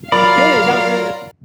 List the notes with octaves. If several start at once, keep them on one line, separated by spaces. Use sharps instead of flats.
F#3 F4 A#4 D5 F5 B5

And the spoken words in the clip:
有点像是，